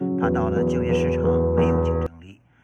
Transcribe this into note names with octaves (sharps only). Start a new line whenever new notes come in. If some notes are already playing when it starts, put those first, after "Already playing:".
Already playing: C#3 F#3
E2
E2
E2
E2
E2